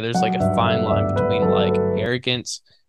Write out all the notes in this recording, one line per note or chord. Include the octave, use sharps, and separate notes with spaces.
F#3 F#5
G2 E5
A3 E5
E5
G1 D5
G2 B4
F#3 A4
A3 B4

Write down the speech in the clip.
there's like a fine line between like arrogance